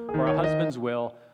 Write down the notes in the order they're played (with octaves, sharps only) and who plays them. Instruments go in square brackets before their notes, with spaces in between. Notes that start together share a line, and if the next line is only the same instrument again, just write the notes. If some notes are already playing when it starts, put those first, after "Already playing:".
Already playing: [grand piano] A#3
G#4
D#3
C#5
D#3
D#5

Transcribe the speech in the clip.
or a husband's will,